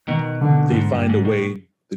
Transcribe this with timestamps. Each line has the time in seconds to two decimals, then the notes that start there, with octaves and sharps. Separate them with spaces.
0.08 B2 D#3
0.41 D3
0.71 G2
0.75 G#2
0.92 G2
1.09 G#2
1.25 A2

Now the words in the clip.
they find a way